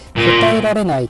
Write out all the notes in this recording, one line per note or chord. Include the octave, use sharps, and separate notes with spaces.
A#2